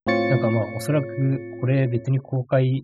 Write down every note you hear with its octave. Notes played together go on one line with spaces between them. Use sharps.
A2 C4 F4 C#5 A6 C#7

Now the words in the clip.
なんかまあ、おそらく、これ別に公開